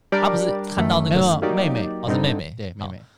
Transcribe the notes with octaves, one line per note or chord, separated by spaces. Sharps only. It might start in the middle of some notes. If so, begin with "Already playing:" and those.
G3 D4 G4 A#4 D5
F#2 D#3 A3
F#3 A#3 D#4 G4 D5
G2 D3 G3 C4 D#4